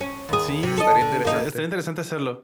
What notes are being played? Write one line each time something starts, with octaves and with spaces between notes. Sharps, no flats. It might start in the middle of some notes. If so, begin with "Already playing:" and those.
C#4
D#2 G#4
C3
A4 D#5
D3
E2 A#3 D#4